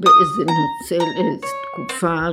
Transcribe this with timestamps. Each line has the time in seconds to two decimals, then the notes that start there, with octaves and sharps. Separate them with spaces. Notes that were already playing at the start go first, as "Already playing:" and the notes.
0.06 D#6
0.48 A#5
1.00 A#5
1.42 C#5
1.89 C4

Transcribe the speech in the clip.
באיזה נושא לאיזו תקופה